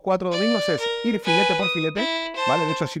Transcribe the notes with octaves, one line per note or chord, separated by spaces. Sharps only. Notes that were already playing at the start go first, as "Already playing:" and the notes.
D5
A#4
B4 G#5
D#6
E4
C5 A5